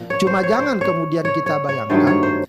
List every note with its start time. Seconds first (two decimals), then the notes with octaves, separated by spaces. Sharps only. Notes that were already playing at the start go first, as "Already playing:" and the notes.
Already playing: A#2 F3
0.10 C#5
0.27 C5
0.43 C#5
0.59 C5
0.81 C#5
1.25 C#5
1.46 C#5
1.69 C#5
1.90 G2 D#3 F#3 A3 C5
2.07 C#5
2.23 C5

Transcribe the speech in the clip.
Cuma jangan kemudian kita bayangkan